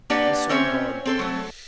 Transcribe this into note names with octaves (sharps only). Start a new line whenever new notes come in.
A#3 D4 G4 B4 D5 F#5
C4 C#4 C5 C#5 E5
C4 A4 C5
F#3 A3